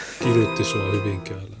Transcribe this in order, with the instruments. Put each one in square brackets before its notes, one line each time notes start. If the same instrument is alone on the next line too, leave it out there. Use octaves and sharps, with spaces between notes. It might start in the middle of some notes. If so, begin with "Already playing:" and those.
[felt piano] C3 E3 [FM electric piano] F4 A#4 B5 [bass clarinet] C5 [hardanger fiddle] D#6